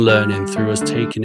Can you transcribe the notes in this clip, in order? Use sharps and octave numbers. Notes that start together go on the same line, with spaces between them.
G3 F6
G3
A3
D3